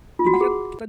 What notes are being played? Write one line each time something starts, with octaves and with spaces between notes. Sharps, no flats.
F4
F#4
F#5
G#4